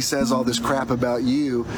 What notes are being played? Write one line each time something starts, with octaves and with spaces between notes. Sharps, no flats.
A#3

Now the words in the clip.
says all this crap about you,